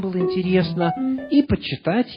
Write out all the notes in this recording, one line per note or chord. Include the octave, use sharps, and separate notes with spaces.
F#4
E2
E3
F#5
C4
D5